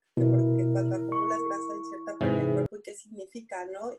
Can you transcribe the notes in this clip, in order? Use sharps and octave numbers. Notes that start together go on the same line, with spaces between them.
B2 E4 A#4
C#6
G#2 C3 E3 G#4